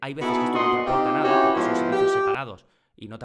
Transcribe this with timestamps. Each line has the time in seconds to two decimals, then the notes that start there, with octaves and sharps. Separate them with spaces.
0.21 B3 D#4 E4 F#4 G#4 A4
0.53 A#2 B3 D4 F#4 D#5 C6
0.86 C4 D#4 F4 G4
1.24 C#4 E4 F#4 G4 B4 C#5
1.55 F3 G#3 B3 E4 F4
1.92 G4